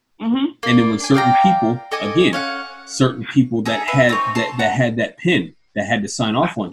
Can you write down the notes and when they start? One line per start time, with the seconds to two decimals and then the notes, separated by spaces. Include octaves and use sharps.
0.63 A#3 D4
1.00 D4 G#5
1.14 D5 F5 G5 A#5
1.92 A4 D#5 G#5 D6
2.33 C#4 F5 F#5
3.65 D#4 G#4 A4
3.88 B4 E5
4.09 C4 D#4 C#5
4.35 A5 C6
4.59 F#5 A#5